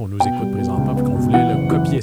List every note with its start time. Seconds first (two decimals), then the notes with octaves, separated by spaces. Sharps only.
0.20 B2 G5
0.40 G3
0.58 B2
0.77 C#2
0.96 B3
1.15 B2
1.34 E3 F#5
1.52 F#1
1.71 E3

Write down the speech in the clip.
on nous écoute présentement, puis qu'on voulait le copier